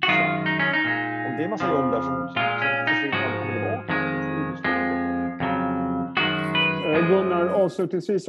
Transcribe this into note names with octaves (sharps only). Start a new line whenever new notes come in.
F#4
F#2 D#3 G#3 F4
D#4
C#4
D#4
A#2 G#3
F2 C#3 F3
A#2 G#3 F4
C#4
D#4
G#2 F3 G#3 F#4
F2 D#3 G#3
F2 F3 G#3
F2 C#3 F#3
F#2 D#3 G#3 F#4
B4
F#2 F3 G#3